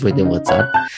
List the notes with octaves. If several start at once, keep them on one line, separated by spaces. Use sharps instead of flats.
C#3
D#4
C#5 E5 F#5 B5
F#6
A5 G6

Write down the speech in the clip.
voi de învățat,